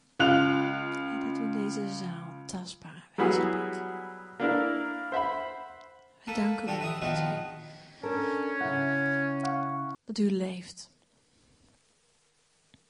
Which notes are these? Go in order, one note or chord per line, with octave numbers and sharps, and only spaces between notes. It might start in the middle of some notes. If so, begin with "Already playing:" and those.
C#2 F4 F#6 F7
F#3 G3 B3 E4 F#4 G#4
A#3 D4 E4 A#4
C5 E5 F#5 B5
A#3 A4 B4
F3 D4 F#4 G4 A4
B4 E5 D#6
A#1 D#3 F3 B3 F4 F#4
C#4 D4 A4 A#4
C#3 E4 F#5
F5 F#5 C#6